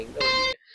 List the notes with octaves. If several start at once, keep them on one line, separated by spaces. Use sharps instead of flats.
C5